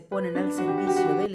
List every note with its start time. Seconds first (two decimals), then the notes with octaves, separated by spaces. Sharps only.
0.12 B4
0.35 D4
0.58 F#4
0.68 G4
0.78 F#4
0.87 G4
0.97 F#4
1.06 G4